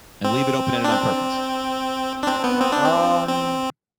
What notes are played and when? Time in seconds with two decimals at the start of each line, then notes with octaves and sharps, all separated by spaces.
0.25 C4
0.84 D4
0.91 C4
2.23 D4
2.27 C4
2.44 B3
2.61 C4
2.72 D4
2.84 C4
3.29 C4